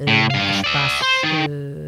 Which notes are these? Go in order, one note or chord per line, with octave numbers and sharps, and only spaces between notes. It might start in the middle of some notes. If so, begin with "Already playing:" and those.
A2
G2 F5
D5 E5
C5
D#3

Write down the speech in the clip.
espaços,